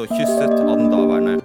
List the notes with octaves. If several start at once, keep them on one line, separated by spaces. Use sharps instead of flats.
A#3 E5
G4 D#5
D5
A#3
D#5
D4
A#3
G4
A#3